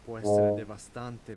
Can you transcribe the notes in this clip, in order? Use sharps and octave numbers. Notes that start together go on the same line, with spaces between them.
G#2